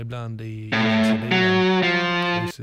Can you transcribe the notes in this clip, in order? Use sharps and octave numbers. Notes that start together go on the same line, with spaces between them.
A2
F#3
F3